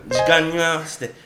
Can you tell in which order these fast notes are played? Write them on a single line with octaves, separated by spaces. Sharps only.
C5 D#5 G#5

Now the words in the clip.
時間に合わせて。